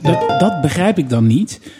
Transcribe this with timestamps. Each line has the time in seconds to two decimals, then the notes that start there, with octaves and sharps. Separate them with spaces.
0.05 A5
0.13 D#5
0.21 A#4
0.29 F5